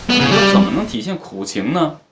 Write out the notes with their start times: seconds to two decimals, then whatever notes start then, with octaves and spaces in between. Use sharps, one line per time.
0.10 B3
0.20 C#3
0.31 G3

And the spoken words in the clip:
说我怎么能体现苦情呢？